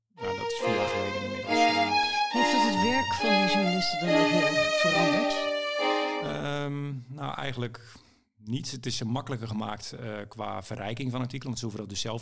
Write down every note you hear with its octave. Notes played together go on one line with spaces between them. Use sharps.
A#4
A#3 F4 G#4 C5
A#3 D#4 G#4 F5
G#5
D4 F4 G#4 A#5
A#5
D4 G#4 G#5
F5
D4 G#4 D#5
D4 G4
D5
C4 D#4 G#4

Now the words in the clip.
Nou, dat is vier jaar geleden inmiddels. Uh, heeft dat het werk van die journalisten dan ook heel erg veranderd? Um, nou, eigenlijk niet. Het is makkelijker gemaakt uh, qua verrijking van artikelen, want ze hoeven dat dus zelf